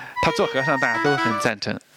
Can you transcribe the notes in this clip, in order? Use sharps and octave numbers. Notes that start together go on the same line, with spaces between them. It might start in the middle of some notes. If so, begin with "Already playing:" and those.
B5
A#4
A#4
A#5
A#5
E4
F#5
E4
D5